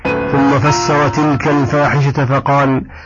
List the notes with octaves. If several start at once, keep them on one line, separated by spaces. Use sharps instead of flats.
D#1 F#2 A3 B4 D#7
A#2 A#5 E6 D#7
F4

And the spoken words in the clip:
ثم فسر تلك الفاحشة فقال